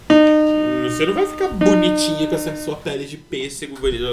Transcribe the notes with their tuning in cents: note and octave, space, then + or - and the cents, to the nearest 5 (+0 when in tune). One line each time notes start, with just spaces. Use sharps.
D#4 -30
D#4 -40